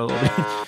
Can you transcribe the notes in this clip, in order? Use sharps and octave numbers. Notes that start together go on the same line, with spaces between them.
A#2
G#2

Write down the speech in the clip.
Det blir en